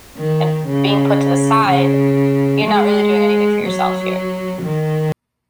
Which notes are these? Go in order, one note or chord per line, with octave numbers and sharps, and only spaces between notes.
D#3
C#3
C#3
G#3
F#3
D#3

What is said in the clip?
and being put to the side, you're not really doing anything for yourself here.